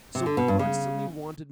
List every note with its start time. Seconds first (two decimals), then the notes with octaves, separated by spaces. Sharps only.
0.15 C3
0.26 D3
0.37 B2
0.48 G2
0.59 C#3